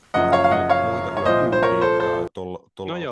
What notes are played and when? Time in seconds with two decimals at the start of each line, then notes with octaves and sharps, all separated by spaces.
0.14 F#1 F#2 F3 D#5 F#5
0.32 C#5 F5
0.44 F5
0.51 D#5 F#5
0.69 C#5 F5
1.17 C#5
1.25 C2 A#2 F3 C5 D#5
1.52 C5
1.63 A#4 C#5
1.81 A4 C5
2.00 A4 C5